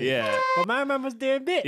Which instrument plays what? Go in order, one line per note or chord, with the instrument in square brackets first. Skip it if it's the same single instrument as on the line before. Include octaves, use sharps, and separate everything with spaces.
[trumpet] C5